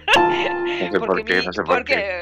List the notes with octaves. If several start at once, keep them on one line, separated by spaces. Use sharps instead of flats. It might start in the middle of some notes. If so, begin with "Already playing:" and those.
F4 A5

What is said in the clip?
No sé por qué, no sé por qué.